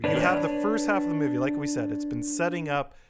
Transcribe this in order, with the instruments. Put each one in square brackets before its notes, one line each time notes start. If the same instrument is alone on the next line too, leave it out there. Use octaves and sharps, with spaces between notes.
[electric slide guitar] D4 B4 C#5 D5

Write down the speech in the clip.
You Yeah. have the first half of the movie, like we said, it's been setting up.